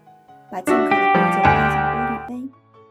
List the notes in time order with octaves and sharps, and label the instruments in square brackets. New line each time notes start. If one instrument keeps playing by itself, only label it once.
[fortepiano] D4 F#4 E5
[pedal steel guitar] G4
[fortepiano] F3 G3
D2 G#5